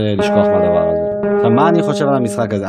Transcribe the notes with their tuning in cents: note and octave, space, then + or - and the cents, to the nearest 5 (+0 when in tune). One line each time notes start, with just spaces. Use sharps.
G#3 -15
G#3 -35